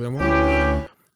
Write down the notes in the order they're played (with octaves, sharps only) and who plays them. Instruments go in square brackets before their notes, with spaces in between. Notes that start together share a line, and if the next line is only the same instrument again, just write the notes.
[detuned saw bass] D2 [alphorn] C#4 [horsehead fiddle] E4 B4 [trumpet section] G4